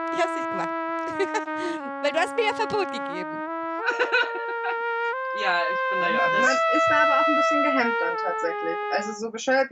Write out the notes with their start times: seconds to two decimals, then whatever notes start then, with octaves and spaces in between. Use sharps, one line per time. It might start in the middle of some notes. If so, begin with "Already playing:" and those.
Already playing: E4
1.13 D#4
1.46 D#4
1.80 C#4
3.13 D#4
3.47 E4
3.81 A#4
5.13 C5
6.47 E5
7.81 A#4
8.14 A4
8.47 G#4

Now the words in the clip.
Ich habe es nicht gemacht. weil du hast mir ja Verbot gegeben. ja, ich bin da ja. man, man ist da aber auch ein bisschen gehemmt dann tatsächlich. Also so bescheuert,